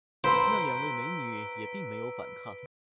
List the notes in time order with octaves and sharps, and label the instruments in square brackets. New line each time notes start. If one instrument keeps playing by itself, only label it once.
[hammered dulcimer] B4 A#5 B5 [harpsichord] C5 [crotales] E6 B6 D7